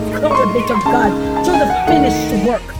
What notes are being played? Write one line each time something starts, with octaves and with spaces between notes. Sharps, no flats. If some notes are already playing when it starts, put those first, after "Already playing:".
Already playing: A2 G#3 D#4
C#6
C6
C6
C#3 G#3 D#4 A5
A5
G#5
F#5
D#3 A3 D#4 F#5